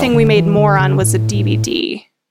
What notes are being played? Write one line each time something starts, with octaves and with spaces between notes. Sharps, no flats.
D3
E3
D3
C#3
A2
A2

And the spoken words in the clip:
thing we made more on was a DVD.